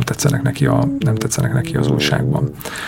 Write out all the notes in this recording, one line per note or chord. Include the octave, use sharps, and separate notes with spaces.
C#4
C#4
A2
E3
D2
D2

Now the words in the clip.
tetszenek neki, a, nem tetszenek neki az újságban.